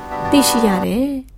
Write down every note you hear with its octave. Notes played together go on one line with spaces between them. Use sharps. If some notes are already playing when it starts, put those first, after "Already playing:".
Already playing: G3 B3 D4 F#4
E5
D5
B4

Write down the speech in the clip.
သိရှိရတယ်။